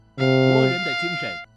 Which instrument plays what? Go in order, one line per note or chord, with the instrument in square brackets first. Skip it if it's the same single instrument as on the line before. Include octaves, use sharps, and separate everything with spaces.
[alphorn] C3 [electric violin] F5